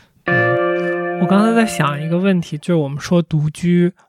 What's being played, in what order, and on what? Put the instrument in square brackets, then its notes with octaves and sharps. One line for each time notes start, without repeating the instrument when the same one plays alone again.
[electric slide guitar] F3 [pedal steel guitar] D5